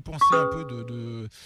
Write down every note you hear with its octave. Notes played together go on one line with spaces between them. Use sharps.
C#6
C#4 G#4 B4 D#6